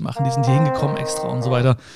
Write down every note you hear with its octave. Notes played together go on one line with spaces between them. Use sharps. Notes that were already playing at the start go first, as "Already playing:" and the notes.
A#3
C4
D#3
A#2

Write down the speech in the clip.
machen, die sind hier hingekommen extra und so weiter.